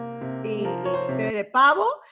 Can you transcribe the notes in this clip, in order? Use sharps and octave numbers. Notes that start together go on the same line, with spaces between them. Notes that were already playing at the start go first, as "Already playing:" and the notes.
Already playing: C3 A#3
C3
F3 A#4
C#5
C5
C3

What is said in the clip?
Y, tener el pavo,